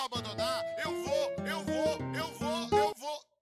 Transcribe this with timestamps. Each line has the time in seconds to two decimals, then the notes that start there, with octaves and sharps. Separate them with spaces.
0.15 A2
0.38 E5
0.85 F4
1.06 C#5
1.38 G3
1.67 D#4
1.86 A#4
1.99 C3
2.20 A#4
2.41 A#3
2.72 G#4